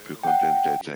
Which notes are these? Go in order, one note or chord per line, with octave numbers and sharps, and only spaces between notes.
F#5 G5